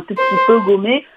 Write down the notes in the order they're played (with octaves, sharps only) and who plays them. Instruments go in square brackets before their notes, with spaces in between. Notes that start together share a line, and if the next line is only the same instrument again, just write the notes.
[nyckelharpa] C5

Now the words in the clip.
tout petit peu gommées